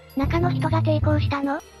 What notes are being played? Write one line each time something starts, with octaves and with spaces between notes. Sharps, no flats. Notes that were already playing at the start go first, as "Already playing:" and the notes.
D#1
B2 D#3 C4
A2
F#2 A2